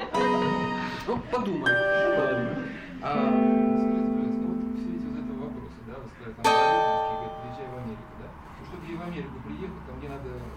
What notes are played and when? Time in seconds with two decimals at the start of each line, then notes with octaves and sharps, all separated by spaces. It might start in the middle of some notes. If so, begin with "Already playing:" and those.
0.15 C#3 F#3 B3 D#5 A#5 B5
1.66 G4 D5 G6
3.15 A3 B3 G4
6.44 A4 D5 D#5 G5